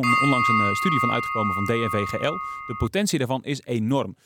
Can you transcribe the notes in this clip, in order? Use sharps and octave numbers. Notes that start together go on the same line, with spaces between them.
C#6 D#6 C7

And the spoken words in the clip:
onlangs een uh, studie van uitgekomen van DNVGL. De potentie daarvan is enorm.